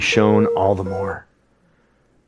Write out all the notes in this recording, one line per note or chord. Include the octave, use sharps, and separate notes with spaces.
A#4
B4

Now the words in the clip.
shown all the more.